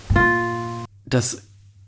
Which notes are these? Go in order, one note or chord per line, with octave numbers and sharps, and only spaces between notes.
G#2
A#2 F4